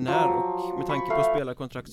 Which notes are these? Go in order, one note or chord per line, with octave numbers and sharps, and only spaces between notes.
F3 F#3
B5 C#6
A3 F5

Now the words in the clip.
när och med tanke på spelarkontrakt